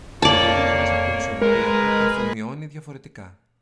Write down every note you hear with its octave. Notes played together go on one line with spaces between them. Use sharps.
F2 A#3 C#5 D5 A5
G#3 G#4 A#4 B4